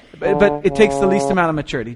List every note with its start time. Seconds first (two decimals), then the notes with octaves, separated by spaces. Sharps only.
0.23 D3
0.69 C#3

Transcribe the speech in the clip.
But, but it takes the least amount of maturity.